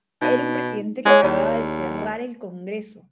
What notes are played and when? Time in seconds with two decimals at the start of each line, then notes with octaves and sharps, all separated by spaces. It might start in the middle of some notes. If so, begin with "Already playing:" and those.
0.21 B2 D#4 A5
1.05 G#3 E4 G#4 C#5
1.23 D#2 D5